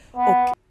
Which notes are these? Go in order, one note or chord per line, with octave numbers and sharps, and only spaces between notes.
B3